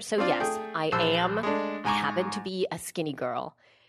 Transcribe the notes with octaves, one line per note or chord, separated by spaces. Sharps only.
C4 D4 F4 D5
A3 G#4 G5
A#1 C5 A5 E6
G#3 A3 D4
G#2 G#5 A#5 C#6 D6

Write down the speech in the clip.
So yes, I am, I happen to be a skinny girl,